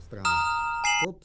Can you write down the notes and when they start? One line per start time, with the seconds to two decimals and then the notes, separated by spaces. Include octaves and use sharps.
0.25 A#5 D#6 F6 E7
0.84 G#5 C7 E7 F#7